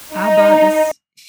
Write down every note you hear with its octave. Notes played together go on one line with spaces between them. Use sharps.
D#4